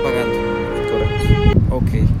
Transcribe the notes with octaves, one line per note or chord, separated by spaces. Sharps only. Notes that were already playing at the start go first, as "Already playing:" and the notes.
Already playing: F3 G#3 D4 A#4
G#4